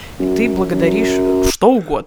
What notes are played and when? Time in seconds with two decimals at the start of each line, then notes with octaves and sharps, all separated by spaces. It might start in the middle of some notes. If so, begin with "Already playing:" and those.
0.19 F#2
0.72 F#2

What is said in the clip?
и ты благодаришь э, что угодно.